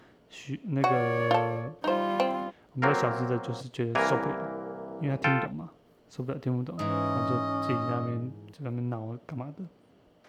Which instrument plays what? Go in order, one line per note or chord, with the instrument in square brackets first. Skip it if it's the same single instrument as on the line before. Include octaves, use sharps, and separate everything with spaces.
[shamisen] F#4 [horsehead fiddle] C#5 D5
[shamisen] F4 A4
[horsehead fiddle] G3 F4 [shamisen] D#4 C5
[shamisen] C4
[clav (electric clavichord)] F#3 A#3 C4 F4 A#4
C2 E3 A#3 A#4 G#5
F4 A4 G5
[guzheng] G#2 E3 [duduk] C#4 [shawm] D#5